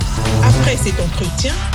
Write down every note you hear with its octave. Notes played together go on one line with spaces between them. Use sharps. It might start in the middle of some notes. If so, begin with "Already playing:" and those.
A2
A#2
C3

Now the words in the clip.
Après cet entretien,